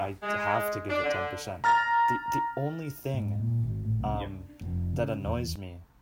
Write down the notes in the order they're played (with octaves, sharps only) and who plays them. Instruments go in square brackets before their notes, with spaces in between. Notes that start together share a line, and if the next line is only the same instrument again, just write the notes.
[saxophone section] G#3
D4
D3
[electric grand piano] A#5 F6 A6 A#6
[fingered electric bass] G#2
A#2
G#1
A2
C2
D4
F1
C#3
E2